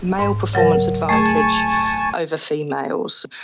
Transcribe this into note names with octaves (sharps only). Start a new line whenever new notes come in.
G#2
C#3 F#3 A#4
A3 G#4 G#5 A5 C#6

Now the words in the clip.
male performance advantage over females.